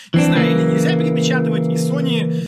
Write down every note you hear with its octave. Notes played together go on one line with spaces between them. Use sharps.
E3 C4 D4
C#3 E3 A#3